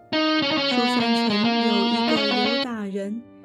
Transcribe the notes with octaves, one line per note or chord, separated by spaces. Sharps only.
D#4
C#4
D#4
C#4
B3
A#3
G#3
A#3
D#4
C#4
B3
C#4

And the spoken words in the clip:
苏山城有一个犹大人，